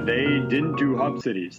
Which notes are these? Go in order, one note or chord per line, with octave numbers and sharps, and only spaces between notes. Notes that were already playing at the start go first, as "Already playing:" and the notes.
Already playing: F2 C3 D#3 A#3 F6
C3 F#3 A#3 F6
D#6
C#6
C3 F#3 A#3 C#6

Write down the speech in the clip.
They didn't do hub cities.